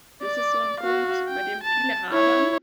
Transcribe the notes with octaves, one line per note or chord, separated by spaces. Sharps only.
D5 D6
F#4 F5
G5
A5
E4 C#5